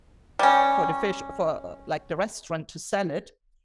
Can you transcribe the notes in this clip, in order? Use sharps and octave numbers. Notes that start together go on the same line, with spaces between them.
G3 C#4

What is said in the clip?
for the fish for like the restaurant to sell it,